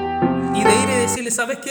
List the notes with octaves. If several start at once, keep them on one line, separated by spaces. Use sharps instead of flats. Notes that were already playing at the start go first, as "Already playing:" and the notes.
Already playing: E2 G4
C3 F3
G2 A4